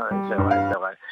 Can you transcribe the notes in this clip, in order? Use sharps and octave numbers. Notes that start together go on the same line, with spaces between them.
G3
G2
F5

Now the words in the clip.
C'est vrai, c'est vrai.